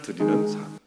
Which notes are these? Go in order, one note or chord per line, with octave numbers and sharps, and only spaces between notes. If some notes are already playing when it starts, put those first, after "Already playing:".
D#3 G#3 D#4 G#4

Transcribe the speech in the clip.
드리는 삶.